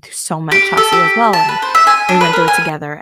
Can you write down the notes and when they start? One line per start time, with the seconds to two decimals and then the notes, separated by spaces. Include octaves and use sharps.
0.52 G4
0.77 A4
0.92 G4
1.33 A5
1.49 B4
1.62 C5
1.75 E5
1.87 G#5
2.09 D4
2.21 B4
2.33 A#4
2.48 G#5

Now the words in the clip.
through so much last year as well, and we went through it together,